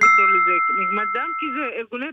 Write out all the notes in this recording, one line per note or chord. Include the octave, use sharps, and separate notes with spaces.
E6 C7